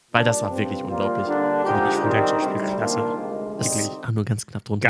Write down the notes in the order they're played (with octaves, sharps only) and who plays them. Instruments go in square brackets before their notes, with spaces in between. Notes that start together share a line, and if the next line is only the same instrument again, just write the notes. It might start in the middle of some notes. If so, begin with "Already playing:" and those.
[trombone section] A#2 G3 D4
G2 F3 C4
A#2 G3 A#3 F4
D3 G3 A#3 D4
D3 F3 G#3 D#4 G4
D#3 G3 C4 D#4
D2 C3 G3
D#3 A#3 D4 F4
D2 C3 F3 G#3
D3 G3 C4 D#4 G4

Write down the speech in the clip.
Weil das war wirklich unglaublich. Robin, ich fand dein Schauspiel klasse. Wirklich. ist nur ganz knapp drunter.